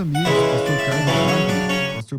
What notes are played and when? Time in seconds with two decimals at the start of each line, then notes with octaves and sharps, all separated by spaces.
0.15 F#5
0.25 C#3 E3 G#3 E4 E5
0.66 D5
0.79 E5
0.92 D4 D5
1.07 C#3 E3 F#3 C#4 E4
1.28 C#4 C#5
1.49 D4 D5
1.69 C#4 C#5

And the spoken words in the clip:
amigos, pastor Carlos Wagner, pastor